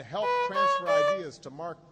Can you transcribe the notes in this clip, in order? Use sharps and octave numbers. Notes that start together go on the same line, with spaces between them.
B4
C#5
D5